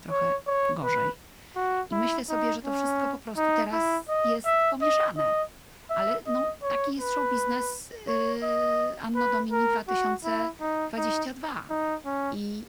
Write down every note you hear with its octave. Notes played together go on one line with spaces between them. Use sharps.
C#5
C#5
B4
F#4
E4
D#4
C#4
D#4
E4
D#5
E5
D#5
D#5
E5
D#5
C#5
B4
C#5
D#5
B4
A#4
F#4
E4
D#4
D#4
D#4
C#4